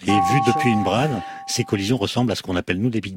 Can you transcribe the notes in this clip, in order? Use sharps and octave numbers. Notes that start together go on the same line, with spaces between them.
G5 C#6